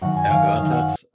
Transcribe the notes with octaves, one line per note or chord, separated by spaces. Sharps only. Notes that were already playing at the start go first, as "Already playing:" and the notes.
F#2 D#3 F#5
G#5
F#2 D#3 F5
D#5
F#2 D#3 F5
F#5